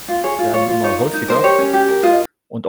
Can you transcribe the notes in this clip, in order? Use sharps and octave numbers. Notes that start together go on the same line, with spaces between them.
F4
G#4 C#5
F4
F4 C#5
F4
D#4 C#5
A#4
D#4
A#4 C5
G4 C#5
C#4
G4
A#4
F4 D#5